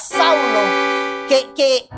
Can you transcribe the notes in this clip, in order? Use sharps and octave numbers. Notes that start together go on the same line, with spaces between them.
C#4 G4 B4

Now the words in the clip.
Saulo, que,